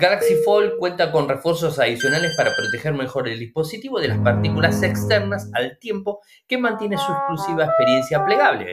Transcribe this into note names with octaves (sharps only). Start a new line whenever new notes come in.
A#4
G6
E2 G#2
A3
C#4
G3
E5
G4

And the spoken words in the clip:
Galaxy Fold cuenta con refuerzos adicionales para proteger mejor el dispositivo de las partículas externas al tiempo que mantiene su exclusiva experiencia plegable,